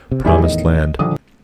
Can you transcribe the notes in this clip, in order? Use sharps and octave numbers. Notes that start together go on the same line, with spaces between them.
C3
E2 A2 D#3 G3 E4 G#4
D#5
D#1 A#1 D3 D#6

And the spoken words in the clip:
promised land